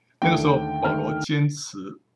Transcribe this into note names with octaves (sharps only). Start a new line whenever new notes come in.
D#2 D3 A3 G5
D#2 D3 A3 F6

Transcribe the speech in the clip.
那个时候保罗坚持